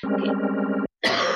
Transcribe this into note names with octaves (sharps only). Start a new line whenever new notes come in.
G3 G#3 C4 C#4 A#4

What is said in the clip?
que,